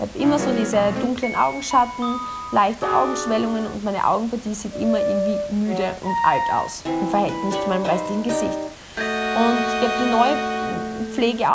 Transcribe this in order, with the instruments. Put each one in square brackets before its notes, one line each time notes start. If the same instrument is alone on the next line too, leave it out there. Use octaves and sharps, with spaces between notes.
[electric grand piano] C2 E4
E3 G3 B3 F#4 A#4 C#5
B1 F2
A3 C4
[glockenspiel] C#7
B5
D#6
[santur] D4 F#4 G#4
[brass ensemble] D5
F#3
A#5
[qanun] E3 C4
B4
D4 G4 C#5 B5
D#4 B4 C5 E5
D#4 G4 D5 G5
[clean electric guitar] A3 [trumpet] F#4 [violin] D#5 [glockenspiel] G6 G#6 A#6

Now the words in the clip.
habe immer so diese dunklen Augenschatten, leichte Augenschwellungen und meine Augenpartie sieht immer irgendwie müde und alt aus im Verhältnis zu meinem restlichen Gesicht. Und ich habe die neue Pflege